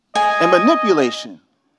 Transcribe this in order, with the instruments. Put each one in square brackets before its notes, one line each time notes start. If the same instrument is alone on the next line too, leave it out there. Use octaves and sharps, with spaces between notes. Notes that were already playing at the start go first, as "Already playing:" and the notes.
[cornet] D#5 [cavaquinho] G#5